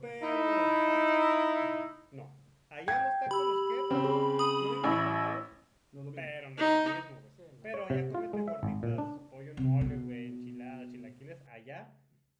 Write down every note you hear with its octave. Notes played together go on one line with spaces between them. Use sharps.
D#4 E4
G5 G#6
G4 B5 E6
C#3 C4
G#4
B5 D#6
A1 E4 C#6 E6
D#4
C#5
C3
F4
G#3
E5
G#1
A#2
D4
C3
B2